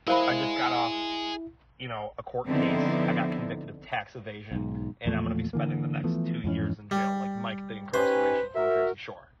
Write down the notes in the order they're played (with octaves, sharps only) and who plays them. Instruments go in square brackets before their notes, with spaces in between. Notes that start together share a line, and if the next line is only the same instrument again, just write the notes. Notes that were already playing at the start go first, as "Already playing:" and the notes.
[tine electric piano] E4 [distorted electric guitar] G#4 D#5 [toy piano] A#4 C5 B5 [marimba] F5
[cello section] D3 F3 B3 C4 D#4 E4
[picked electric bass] B1 G#2
E2 A#2 F3 A3
D3 E3 A#3
E3 F3 A3 B3
F2 G#2 E3 C#4
[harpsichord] G3
[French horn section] C#4 D#4 G4 [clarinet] B4 [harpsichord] C5
[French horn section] F#4 A#4 [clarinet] E5